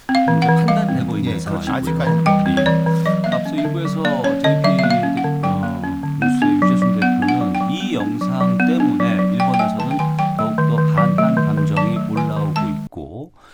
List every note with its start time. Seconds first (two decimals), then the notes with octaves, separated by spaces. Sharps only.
0.09 C4
0.15 F5
0.28 E3
0.42 F#5
0.49 E3
0.68 G3 F5
0.89 C4
1.08 E3
1.27 E3
1.47 G3
1.67 C4
1.87 E3
2.07 E3
2.26 G3 G5
2.46 C4
2.57 C#5
2.66 E3 D5
2.86 E3
3.06 F#3 D#5
3.24 A#3 E5
3.32 D#5
3.45 C#4
3.58 E5
3.65 D3
3.85 F#3
4.04 A#3 D5
4.24 C#4 C#5
4.44 D3 D#5
4.64 F#3 E5
4.79 A#3 E5
4.90 F5
5.03 C#4
5.17 F#5
5.24 D3
5.43 F#3 G5
5.63 A#3
5.84 C#4
6.03 D3
6.22 B3
6.42 D4
6.62 F#3
6.82 F#3
7.02 B3 F#5
7.22 D4
7.29 F#5
7.41 F#3
7.55 G5
7.61 F#3
7.80 B3
8.00 D4
8.21 F#3
8.40 F#3
8.60 B3
8.80 D4
9.00 F#3
9.19 F#3
9.40 F#3 G5
9.54 G5
9.59 A3 G#5
9.78 D#3 A5
9.91 G5
9.99 D#3 G#5
10.19 F#3 G5
10.39 A3
10.58 D#3
10.78 D#3
10.98 F#3
11.18 A3
11.37 D#3
11.57 D#3
11.77 F#3 A5
11.96 A3
12.16 D#3 G#5
12.36 D#3
12.56 G#3 A5